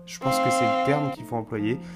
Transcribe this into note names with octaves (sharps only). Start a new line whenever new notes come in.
C4 F5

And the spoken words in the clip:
Je pense que c'est le terme qu'il faut employer.